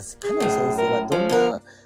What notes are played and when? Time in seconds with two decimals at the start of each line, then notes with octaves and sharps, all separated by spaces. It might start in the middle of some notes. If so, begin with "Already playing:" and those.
0.24 G#4
0.40 F#2 A2
0.78 A#4
1.12 F3 C#4
1.29 D3 A4 A#4